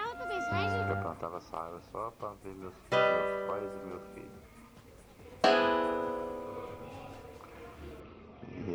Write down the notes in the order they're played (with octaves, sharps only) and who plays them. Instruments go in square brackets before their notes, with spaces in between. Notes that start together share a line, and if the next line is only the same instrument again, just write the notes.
[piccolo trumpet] F5
[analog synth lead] G2
[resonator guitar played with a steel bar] G3 B4 D#5
[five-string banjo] B3 C4 D4 E4 G#4